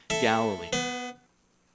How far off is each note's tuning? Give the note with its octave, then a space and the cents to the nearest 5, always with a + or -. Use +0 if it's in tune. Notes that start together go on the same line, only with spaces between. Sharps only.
E4 +0 A4 +0 E5 +0
B3 +0 B4 +40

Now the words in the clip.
Galilee.